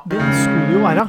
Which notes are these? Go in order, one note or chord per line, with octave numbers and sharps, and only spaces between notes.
D#3
C#3 F3 G#3 C#4